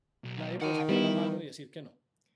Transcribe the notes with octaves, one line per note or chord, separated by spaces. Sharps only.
B1
D#3 F#5 A5
G3 B3 E4